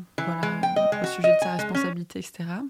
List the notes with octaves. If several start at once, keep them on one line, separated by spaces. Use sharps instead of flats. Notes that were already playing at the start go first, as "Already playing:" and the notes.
E3
G#3
G5
D#5
G#3
F#4
D#5
G#5
G#3
C#4